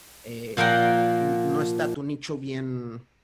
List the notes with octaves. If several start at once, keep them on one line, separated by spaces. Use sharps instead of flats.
A#2 F3 A#4 F#5 G5